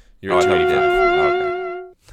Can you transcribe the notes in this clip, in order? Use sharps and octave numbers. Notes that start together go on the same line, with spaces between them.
F#4 F5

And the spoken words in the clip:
You're Oh, at thought we did. 285. Oh, okay.